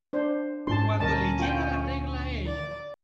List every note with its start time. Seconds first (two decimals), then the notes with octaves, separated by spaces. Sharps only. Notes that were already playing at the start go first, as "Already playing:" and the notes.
0.13 D4 C5
0.67 G#2 C#4 A5 C6
1.00 D2 A#2 D3 C#4 A#4 D#5 A5
1.39 F4 G5
2.47 D5